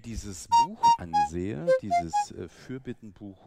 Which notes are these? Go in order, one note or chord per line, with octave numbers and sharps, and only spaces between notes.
A#5
A#5
G#5
C5
F5
G#5